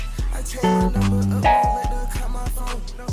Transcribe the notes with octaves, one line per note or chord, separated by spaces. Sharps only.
F#3 A4
G2
C#5 D#5 E5 F#5 G#5 A#5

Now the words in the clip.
I changed my number up, won't let her call my phone.